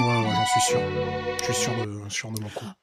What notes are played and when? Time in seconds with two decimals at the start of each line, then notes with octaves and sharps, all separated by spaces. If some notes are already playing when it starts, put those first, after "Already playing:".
Already playing: A5 D6
0.26 F#5 B5
0.68 F#2 D3 A3 F#4 B4
1.54 A2